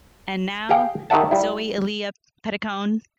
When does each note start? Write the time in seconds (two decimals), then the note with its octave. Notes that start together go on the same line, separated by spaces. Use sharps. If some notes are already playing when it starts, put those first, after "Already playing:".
0.69 G4 G#4 F5 G5
1.10 D#3 G4 E5 F#5 A5
1.31 G3 E4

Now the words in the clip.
and now Zoe Elia Petticone,